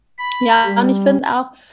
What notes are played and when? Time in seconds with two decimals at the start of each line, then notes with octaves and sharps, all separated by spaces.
0.19 B5
0.65 G3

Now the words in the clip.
ja, und ich finde auch,